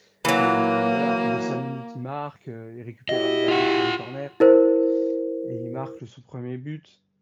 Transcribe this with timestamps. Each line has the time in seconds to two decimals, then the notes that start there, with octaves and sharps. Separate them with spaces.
0.25 E3 F#3 A#3
3.09 E4 F#4 G4 D#5
3.48 F4 F#5
4.40 E4 A#4 C5